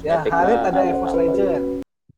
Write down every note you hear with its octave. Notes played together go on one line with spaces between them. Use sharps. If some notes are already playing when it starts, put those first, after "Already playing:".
Already playing: C#4
A4
C#4 F#5
F#4
C#4 F#5
A4 C5
C#4 B4
F#4
C#4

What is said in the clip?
ya, Harit ada EVOS Legend.